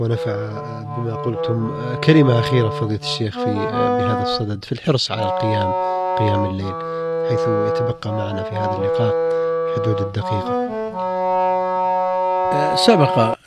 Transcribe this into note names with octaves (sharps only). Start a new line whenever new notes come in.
E3
D3
D3
D3
E3
D3
D3
B3
A3
B3
F#3
E3
F#3
A3
F#3
E3
F#3
B3
A3
F#3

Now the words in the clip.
ونفع بما قلتم. كلمة أخيرة فضيلة الشيخ في بهذا الصدد في الحرص على القيام قيام الليل حيث يتبقى معنا في هذا اللقاء حدود الدقيقة. سبق